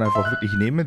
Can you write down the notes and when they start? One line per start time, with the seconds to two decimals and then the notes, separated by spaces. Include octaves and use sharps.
0.05 C6
0.15 E5
0.25 F#6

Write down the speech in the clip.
einfach wirklich nehme.